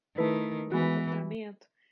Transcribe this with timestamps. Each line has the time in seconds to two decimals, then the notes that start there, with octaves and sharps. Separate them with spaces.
0.17 D#3 A3 E4 B4
0.71 E3 G#3 B3 F#4